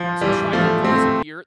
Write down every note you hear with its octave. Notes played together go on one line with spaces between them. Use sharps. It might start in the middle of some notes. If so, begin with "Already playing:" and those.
Already playing: F3
E3 G3
F3 A3
A3 C4